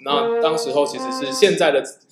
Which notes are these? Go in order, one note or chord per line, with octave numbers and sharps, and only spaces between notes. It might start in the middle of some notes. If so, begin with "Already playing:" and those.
A#3
C4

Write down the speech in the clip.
那当时候其实是现在的